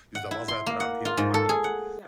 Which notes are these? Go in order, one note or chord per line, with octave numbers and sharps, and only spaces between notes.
F#5
E4
C6
A#3
F#5
F4
G#2
A4
G#4
F#5